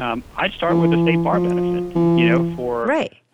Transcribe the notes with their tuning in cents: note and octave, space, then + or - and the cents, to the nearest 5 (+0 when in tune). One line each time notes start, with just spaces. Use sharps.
E3 +40
F3 +20
E3 +45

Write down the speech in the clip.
um, I'd start with the state bar benefit. You know, for right.